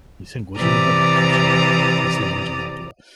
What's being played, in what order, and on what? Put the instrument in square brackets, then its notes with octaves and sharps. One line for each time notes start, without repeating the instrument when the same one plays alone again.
[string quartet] C3 E3 D5 A#5 D#6